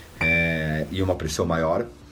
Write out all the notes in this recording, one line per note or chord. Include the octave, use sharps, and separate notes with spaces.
D7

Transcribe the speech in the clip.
é, e uma pressão maior,